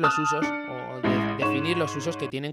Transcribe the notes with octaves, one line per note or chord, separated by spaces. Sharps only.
A5 D#6 F6 F#6
D4 C#7
A1 G#3 E4
G#2 C#5 E7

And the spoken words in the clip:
los usos o definir los usos que tienen